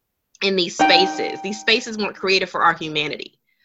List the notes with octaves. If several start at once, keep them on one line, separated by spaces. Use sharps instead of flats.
D#4 G5